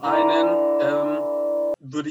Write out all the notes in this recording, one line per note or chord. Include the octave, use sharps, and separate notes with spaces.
D3 E3 E4 A#5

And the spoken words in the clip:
einen ähm, würde